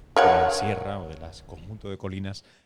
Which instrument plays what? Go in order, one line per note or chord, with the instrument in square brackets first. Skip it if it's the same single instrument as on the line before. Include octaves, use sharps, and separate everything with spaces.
[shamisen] A#4 C#5 F#5